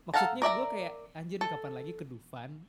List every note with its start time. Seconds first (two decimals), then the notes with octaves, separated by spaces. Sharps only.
0.14 A4 F5 F#5 A5 A#5
0.42 A#4 D5 E5 A#5
1.41 A4